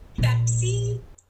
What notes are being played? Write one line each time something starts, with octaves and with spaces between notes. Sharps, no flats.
A#1